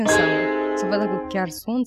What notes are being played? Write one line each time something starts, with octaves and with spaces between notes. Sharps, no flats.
G#3 A3 C4 D#4 G4 D#5 G#6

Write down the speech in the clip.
înseamnă. Să văd dacă chiar sunt